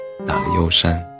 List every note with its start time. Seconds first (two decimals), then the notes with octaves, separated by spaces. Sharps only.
0.19 G3
0.33 B5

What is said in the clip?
打了又删。